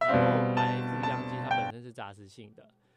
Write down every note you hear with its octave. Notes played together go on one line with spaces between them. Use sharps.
E5
B2 G3 C4 F5
A5
A5
G5